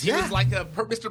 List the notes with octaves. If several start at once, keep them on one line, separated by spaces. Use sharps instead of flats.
A3
B2
F2
D#3